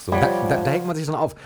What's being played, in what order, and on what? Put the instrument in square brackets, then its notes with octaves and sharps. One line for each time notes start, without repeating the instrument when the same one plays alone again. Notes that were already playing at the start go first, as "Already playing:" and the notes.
[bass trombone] F3 [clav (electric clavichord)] G3 [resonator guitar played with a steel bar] C#5 D#5 F#5